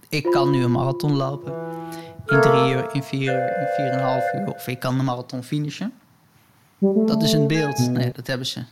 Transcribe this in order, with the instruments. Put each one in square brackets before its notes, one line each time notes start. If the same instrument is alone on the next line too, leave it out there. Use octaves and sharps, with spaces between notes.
[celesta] F4 C5 B5
[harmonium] E3
[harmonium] A3 A#3 A4 [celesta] F6 G#6
[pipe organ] B4 C5 D5 F5
[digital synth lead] G3
A3
G#5
B2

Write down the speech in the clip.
Ik kan nu een marathon lopen. In drie uur, in vier uur, in vier en een half uur. Of ik kan de marathon finishen. Dat is een beeld. Nou ja, dat hebben ze.